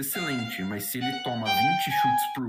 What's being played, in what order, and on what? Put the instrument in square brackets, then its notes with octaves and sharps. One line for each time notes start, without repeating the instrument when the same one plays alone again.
[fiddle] F5
F#5
G5
G#5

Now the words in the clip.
excelente, mas se ele toma 20 chutes por